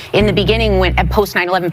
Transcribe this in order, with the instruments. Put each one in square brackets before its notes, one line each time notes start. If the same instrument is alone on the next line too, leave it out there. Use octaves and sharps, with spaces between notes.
[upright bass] B1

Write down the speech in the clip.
In the beginning, when at post 9/11,